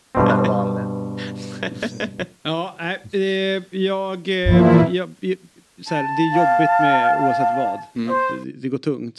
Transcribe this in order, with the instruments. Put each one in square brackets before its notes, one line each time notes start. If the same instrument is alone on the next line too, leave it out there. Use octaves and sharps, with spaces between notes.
[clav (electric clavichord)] G2 B2 C4
[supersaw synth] E2 A#2 E4 [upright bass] G2 [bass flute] F3
[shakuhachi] A5
[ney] F5
[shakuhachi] C5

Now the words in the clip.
Dette er det vanlige. Ja, nej, eh, jag, eh, jag, så här, det är jobbigt med oavsett vad. Mm. Att det, det går tungt.